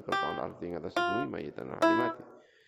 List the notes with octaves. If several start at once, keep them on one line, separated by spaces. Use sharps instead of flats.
G4
F4
E4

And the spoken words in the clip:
Kerto ala arti ngatasé bumi mayitan alimati.